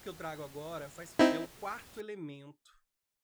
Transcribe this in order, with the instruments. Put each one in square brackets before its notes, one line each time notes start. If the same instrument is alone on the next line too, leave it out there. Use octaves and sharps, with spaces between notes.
[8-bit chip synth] C4 D#4 E4